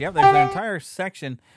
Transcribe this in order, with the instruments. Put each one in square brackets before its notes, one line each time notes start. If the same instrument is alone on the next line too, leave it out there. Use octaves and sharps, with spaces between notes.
[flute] A5
[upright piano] G4 [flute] G5
[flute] F#5